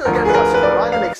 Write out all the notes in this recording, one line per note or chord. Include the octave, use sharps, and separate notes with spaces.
D2 D3 F3 A#4
A#4
G#4
B4
A#4
B4
D5
F5